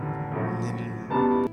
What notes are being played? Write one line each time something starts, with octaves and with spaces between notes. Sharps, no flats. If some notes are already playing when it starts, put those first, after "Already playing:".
Already playing: F1 D#2 D3
A#1 A2 F#3 A3
C#2 B2 G3 B3 D4 A5